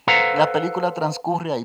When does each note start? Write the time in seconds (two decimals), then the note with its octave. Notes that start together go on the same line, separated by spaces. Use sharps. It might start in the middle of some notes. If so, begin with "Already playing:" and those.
0.07 A4 B4 C5 F5 F#5 A#5